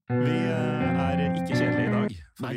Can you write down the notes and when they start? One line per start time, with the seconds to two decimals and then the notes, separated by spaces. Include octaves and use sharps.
0.10 B2 B3
0.33 G3
0.56 B2
0.80 F2 C4
1.05 F2
1.28 F2
1.51 B2 D4
1.75 B2
1.87 G#3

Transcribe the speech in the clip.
vi eh, er ikke kjedelige i dag, for Nei.